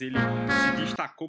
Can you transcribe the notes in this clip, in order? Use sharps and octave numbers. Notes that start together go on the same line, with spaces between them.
A#1 A#2 G#3 A#3
A#1 A#2 G#3 C#4